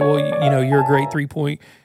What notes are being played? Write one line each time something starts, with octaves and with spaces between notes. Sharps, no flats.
C#5
D5
D5
F5
E5
G#5
A5
A#5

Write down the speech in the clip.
well, you, you know, you're a great three point.